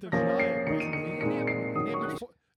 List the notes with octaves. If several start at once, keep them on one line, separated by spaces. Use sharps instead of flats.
F3 A#3 C#4 A#6
C7
D#3 A#3 D#4 C#7
D#7
C#7
A#2 G#3 C4 D#4 C#7
C7
D#3 F#3 C#4 D#6
C#6
F#6